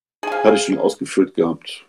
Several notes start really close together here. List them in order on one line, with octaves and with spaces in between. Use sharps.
G#4 G#5 F5